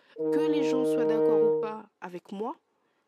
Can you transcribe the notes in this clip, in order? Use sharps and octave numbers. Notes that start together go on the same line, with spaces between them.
D#3 D#4 A#4